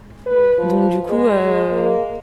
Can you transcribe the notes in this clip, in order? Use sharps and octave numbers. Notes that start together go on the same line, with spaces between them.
B4
F3
G#3
A#3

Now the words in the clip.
Donc du coup, euh,